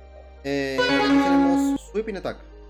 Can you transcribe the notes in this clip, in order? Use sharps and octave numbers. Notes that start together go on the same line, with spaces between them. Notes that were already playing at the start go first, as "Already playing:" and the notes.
B4
C#4
G#4
C#4